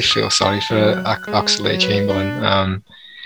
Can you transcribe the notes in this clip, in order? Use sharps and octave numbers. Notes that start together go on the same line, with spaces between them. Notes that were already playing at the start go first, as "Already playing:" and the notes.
D#6
A5
F#3
F#6
G#3
F#3
B4
D4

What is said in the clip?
feel sorry for Oxlade Chamberlain. Um,